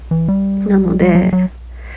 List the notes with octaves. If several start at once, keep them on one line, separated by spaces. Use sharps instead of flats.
E3
G3
G3
F#3
F#3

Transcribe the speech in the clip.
なので